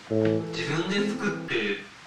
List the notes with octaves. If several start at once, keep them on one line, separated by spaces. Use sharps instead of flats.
A2 A4
E3
A4
A4
E3
A4
G#3 C4
C4
E3